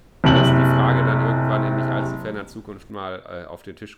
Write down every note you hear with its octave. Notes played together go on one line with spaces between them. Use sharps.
F#1 C3 F#7